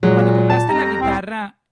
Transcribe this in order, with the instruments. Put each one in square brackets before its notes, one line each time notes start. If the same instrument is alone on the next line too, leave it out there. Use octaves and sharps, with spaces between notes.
[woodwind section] A#2 [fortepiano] F#3 G#3
[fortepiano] A5
[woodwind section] F2 A#5 [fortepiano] G3
[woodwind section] C2 A2 C4